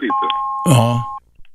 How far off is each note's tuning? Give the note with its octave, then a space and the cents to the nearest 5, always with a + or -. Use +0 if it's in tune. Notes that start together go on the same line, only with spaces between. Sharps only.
G#5 +0 C6 +40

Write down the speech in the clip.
lite. Ja.